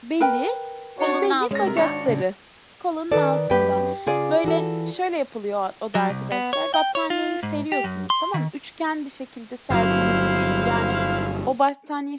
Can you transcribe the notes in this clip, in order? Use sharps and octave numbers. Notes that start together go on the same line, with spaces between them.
A#4 B4 G5
D4 F#4 C#5
G#3 C#4 C#5 A#6
C3 A#4
G#1 D4 C#5
A2 C#3
D#3 A4 B4 D5
F#2 G4 B4 G5
C#3 F4 G#4 D5
E3 F#4 A4
F#3
C2
B3
C#5
G5
C#5
F4
G#2
G4
F#2
C6
D#3
G1 F#3 E4 C5 F5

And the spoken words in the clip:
beli, Kolun belli altından. bacakları kolunun altından. Hı. Böyle şöyle yapılıyor o da arkadaşlar. Battaniyeyi seriyorsunuz tamam mı? Üçgen bir şekilde serdiğinizi düşünün. Yani o battaniye